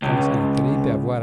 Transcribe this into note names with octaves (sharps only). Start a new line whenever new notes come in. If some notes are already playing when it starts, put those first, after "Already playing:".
C#2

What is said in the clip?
concentrer Ouais. puis avoir